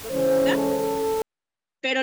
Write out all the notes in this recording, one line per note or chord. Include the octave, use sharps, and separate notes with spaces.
C#3 E3 G#3 C#4 C5
A4